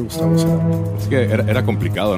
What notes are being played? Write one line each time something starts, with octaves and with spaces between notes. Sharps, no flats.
G#2 E3